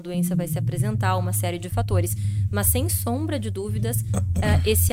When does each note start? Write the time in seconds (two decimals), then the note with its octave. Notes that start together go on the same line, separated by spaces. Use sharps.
0.14 F3
0.34 D#3
0.53 A#2
0.66 B2
0.80 B2
0.93 G#2
1.72 G2
1.92 G2
2.12 G#2
2.24 G#2
2.37 G2
2.51 G2
2.64 E2
2.77 G2
3.69 G#2
3.76 A#2
3.82 A2
3.96 A2
4.08 F#2
4.29 F2
4.38 F#2
4.48 F2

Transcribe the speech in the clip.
doença vai se apresentar, uma série de fatores. Mas sem sombra de dúvidas, é, esse